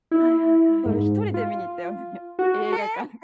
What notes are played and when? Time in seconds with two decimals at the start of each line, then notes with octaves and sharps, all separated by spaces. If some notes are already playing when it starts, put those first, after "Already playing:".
0.11 E4
0.86 G#2
1.34 F4
2.39 F#4